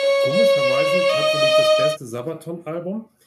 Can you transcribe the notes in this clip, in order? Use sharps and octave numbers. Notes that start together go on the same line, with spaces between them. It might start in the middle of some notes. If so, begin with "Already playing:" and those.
Already playing: C#5
C#5
D#5